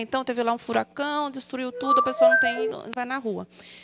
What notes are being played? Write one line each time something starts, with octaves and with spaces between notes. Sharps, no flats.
B4
D6
D#5
E5
G6
F5
A4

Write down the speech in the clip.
Então, teve lá um furacão, destruiu tudo, a pessoa não tem, não vai na rua.